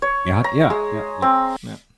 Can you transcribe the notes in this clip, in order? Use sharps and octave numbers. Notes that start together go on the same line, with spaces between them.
C#5
A#5
G#3
C4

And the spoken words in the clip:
Er hat, ja, ja, ja. ja.